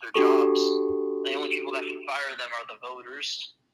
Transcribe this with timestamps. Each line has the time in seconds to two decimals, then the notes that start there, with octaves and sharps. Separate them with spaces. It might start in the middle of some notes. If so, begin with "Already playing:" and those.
0.14 D4 F#4 G4 A4 C#6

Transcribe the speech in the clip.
their jobs. The only people that can fire them are the voters.